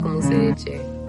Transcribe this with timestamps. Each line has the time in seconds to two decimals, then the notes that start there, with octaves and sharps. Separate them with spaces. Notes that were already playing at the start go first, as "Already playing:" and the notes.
Already playing: E3 G#3
0.20 C#3
0.35 G#3 C4